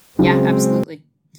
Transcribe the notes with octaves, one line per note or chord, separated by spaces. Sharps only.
C#3 F#3 G#3 C4 C#4